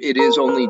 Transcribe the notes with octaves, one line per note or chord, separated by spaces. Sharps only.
A#4 A#5
B4 B5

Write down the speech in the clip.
it is only